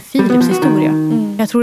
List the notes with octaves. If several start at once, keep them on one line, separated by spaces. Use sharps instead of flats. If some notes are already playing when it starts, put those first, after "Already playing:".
G3
B3
F3
F#4
D#3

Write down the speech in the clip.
Philips historia. Mm. Jag tror